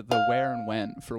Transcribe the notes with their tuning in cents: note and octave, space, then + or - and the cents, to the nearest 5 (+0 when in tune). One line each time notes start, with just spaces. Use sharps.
F5 +10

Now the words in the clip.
the where and when for